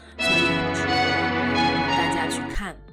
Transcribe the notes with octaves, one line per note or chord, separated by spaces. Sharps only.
F#2 C#3 E3 B3 E5
F#5
G#5
A#5